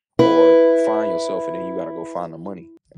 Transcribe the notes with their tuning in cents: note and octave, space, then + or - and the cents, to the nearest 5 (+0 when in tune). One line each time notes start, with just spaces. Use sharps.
E4 +0 B4 +0